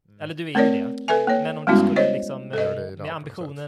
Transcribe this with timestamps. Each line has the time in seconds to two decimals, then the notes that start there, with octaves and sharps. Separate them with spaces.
0.55 A3 C4 A#4 C#5 D5
1.08 A4 B4 E5 G#5
1.27 A#3 C#5
1.67 G3 G#3 B3 C#4 E4 F#4
1.96 C5 C#5 D#5
2.53 A4 D#5